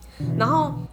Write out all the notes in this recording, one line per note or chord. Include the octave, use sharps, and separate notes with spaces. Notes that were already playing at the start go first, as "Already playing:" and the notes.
B2 D3 E3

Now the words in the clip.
然后。